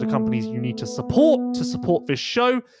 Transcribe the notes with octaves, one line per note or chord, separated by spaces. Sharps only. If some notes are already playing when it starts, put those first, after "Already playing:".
Already playing: A3
B3